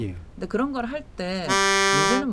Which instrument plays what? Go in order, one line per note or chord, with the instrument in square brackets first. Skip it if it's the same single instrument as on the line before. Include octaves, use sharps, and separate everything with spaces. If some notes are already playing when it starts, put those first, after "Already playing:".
[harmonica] G3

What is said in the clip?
예. 근데 그런 걸할때 문제는